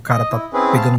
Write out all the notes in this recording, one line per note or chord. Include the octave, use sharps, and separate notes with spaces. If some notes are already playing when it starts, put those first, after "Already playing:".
D#5
E4
C4 C#4 E4 G#4 B4
F5 A5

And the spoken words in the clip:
cara tá pegando